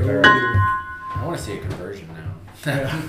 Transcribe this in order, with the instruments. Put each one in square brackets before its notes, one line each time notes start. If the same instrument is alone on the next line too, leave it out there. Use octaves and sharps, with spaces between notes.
[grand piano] C6 F#6 G#6 A#6 F#7